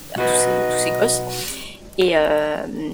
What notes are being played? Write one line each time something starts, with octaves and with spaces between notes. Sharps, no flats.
B1 F#4 B4 D#5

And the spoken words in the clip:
À tous ces, tous ces gosses. Et, euh,